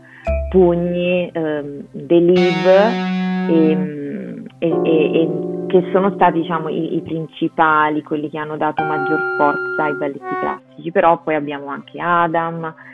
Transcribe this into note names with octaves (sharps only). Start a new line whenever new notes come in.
C#2 E5 D7 D#7
F#3 F#4
F3 D4 F4 F#4 G#4 D5
F#4 G5 F6
F#4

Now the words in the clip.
Pugni, um, Delib e, e, e, che sono stati diciamo, i, i, principali, quelli che hanno dato maggior forza ai balletti classici, però poi abbiamo anche Adam,